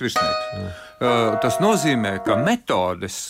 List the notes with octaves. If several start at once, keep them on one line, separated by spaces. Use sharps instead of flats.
D#5 F#5
F#4 A#4 E5 F5
E4 D5 F5